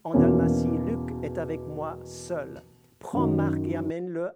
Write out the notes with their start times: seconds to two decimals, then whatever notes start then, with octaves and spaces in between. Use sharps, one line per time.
0.13 E2 B2 A#3 C#4
3.13 F#2 D#3 F#3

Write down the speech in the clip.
en Dalmatie, Luc est avec moi seul. Prends Marc et amène-le